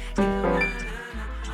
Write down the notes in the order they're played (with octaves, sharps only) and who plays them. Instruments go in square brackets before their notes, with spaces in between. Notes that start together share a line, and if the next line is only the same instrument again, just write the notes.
[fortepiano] G3
[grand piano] F3 B3 C#4
A6 D7